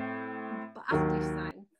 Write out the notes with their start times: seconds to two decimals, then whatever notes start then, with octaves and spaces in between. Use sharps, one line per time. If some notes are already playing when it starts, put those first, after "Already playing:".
Already playing: A2 C4
0.91 D#2 D#3 F#3